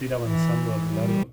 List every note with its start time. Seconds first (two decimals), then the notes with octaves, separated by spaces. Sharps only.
0.23 E3
0.92 G3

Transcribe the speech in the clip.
a ir avanzando a lo largo.